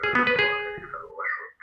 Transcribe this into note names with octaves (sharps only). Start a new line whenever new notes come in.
G#4
B3
B4
G#4